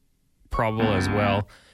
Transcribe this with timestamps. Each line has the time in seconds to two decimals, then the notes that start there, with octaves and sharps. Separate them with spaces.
0.54 C#6
0.79 C#2 A#3 B3